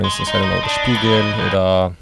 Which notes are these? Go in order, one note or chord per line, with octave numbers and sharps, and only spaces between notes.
G#3
D#4
D#5
D4
B3
E3
D#5
B1